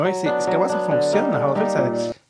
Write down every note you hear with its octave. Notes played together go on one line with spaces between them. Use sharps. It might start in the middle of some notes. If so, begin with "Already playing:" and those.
F#3
B3 D4
F#3
B3 D4
D3
G3 A#3 D#4
D3
G3 A#3 D#4
A#2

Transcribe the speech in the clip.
C'est comment ça fonctionne? Hall of Fame, ça,